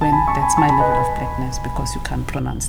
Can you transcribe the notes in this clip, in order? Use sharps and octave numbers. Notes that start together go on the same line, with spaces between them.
A5
G#5 B5
A5 C#6
G#5 B5
A5 C#6
G#5 B5
B4 D#5
G#5 B5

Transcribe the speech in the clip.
when, that's my level of blackness because you can't pronounce